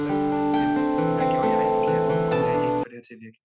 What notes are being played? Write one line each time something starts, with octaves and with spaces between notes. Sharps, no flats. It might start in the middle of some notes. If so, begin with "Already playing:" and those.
Already playing: D3 D4
G3
D4
A3 G5
C4
E3
C4
A3
C4
E3
E3
B2 A5
D4